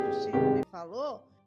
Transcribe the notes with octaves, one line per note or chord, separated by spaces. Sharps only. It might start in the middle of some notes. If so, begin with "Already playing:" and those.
Already playing: G4 G#4
C2 C3 D#3 G#3 G4